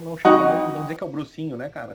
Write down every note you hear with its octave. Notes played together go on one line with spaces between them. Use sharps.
F2 D#4 F#4